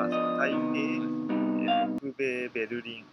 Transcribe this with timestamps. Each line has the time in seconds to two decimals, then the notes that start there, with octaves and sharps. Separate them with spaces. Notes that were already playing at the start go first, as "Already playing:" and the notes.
Already playing: F3 B3 D4
0.12 D#5
0.51 C3 D#3 B3
1.29 C3 G3 B3 D#4
1.68 F5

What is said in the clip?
あそうか。台北、はい。え北米ベルリン。